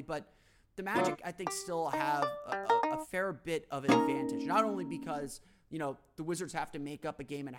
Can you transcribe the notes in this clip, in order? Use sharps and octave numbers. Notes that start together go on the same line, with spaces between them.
D3 F#3 F4
G4
D#4
D5
G3
A#4
D#4
A#3 C#4 D#4 E4 A#4 A#5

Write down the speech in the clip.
But the Magic, I think, still have a, a, a, fair bit of advantage. Not only because, you know, the Wizards have to make up a game and a